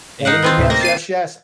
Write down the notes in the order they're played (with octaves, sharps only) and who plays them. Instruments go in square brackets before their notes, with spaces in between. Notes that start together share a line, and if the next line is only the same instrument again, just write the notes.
[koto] D#4 F5 F#5
B3 C4 F4
[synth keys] D2 A2 C3
[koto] A#3 [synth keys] A#6
[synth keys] A6 C7 D#7